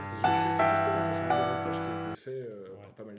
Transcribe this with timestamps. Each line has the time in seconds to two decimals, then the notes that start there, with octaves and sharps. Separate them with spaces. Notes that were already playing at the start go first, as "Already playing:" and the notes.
Already playing: G2
0.24 E3 F#5 A5
0.59 G2 E5 G5
0.95 E3
1.30 G2 D5 F#5
1.66 E3